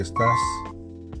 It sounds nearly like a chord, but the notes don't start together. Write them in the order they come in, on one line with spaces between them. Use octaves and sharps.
C#6 B6 C6 A5